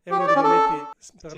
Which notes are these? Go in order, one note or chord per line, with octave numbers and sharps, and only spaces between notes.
G4
C#5
D5
C#4
A4